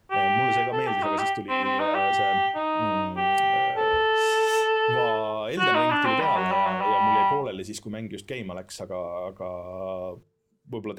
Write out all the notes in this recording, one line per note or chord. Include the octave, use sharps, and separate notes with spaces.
G4
A4
G4
D#4
G4
C4
C4
D#4
G4
D#4
G4
A4
F#4
D#4
D4
C4
G3
F#3
G3
F#3
G3